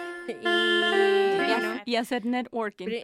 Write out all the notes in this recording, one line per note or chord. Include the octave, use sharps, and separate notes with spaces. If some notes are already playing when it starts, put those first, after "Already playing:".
Already playing: F4
F4
F4
G4
F4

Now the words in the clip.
y bueno, Y hacer networking.